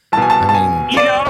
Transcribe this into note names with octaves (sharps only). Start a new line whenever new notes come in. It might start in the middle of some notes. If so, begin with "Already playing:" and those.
C2 A5
B2 G#5
A5
A5
G#5
D5